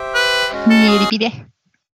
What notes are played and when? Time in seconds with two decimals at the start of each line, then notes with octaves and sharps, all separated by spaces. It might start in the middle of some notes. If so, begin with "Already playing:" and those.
Already playing: G4 C5 E5 G5
0.15 B4
0.51 G#3 C#4 F#4
0.70 A4
0.88 G#4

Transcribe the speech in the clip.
mielipide.